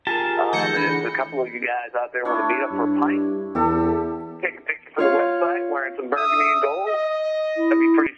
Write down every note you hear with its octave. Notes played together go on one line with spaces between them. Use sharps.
F4 G4 G#4 A#4 A5
D#3 F3 A3 G#4 F#5 G6 A#6 C#7
D3 E3 D4 B5
D4 E4 C#5
G2
E2 G4 A4
F4 C#5 F5
E5 D#6
D#5
E4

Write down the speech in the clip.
Um, and if a couple of you guys out there want to meet up for a pint, take a picture for the website wearing some burgundy and gold, that'd be pretty